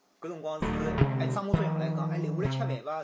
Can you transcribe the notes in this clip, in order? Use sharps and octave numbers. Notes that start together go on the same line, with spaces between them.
D#1 D2 F#3 A3
B2 D3 G#3 C4
D#3 F3
C3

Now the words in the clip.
搿辰光是还装模作样来讲，哎留下来吃饭伐？